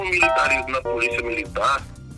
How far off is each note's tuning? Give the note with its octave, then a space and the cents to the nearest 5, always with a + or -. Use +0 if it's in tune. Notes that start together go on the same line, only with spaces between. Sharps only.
E5 -15 G5 -20 A#5 +0
F#4 +0 A#4 +30 D5 +0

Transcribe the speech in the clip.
o militarismo na polícia militar